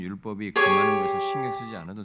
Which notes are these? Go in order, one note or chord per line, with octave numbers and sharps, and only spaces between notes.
G4 G#4 C#5